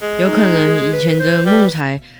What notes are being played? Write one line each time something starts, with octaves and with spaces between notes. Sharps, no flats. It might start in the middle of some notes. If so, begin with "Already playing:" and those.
Already playing: G#3
D#4
G#4
B4
C5
G3 B4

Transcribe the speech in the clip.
有可能以前的木材